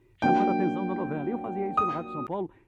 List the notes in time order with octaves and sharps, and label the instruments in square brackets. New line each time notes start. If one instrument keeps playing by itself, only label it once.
[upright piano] F#3 A#3 D4 [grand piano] G5
[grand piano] D#6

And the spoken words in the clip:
chamando a atenção da novela. Eu fazia isso na Rádio São Paulo.